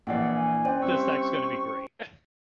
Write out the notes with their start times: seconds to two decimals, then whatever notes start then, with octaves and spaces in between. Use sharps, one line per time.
0.07 A#1 E3 A#3 D5 F#5 C7
0.35 G#5
0.65 C#4 C5 D5 G5
0.81 G3 C4 E4 C#6